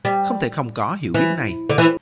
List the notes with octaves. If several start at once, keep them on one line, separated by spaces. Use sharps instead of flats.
G3
E3
D3
E3